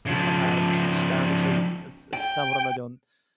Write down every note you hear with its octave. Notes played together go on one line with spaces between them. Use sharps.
C#3 F3
G5